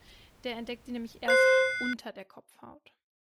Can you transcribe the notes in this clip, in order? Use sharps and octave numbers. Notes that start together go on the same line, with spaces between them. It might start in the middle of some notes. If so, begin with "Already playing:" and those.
C5 F#6 C7